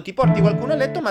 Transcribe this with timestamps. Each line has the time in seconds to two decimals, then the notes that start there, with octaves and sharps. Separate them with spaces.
0.23 D3 E3 A3 E4 A4
0.38 E3